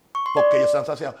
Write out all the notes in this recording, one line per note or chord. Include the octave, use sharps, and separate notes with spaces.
C#6
C6
D5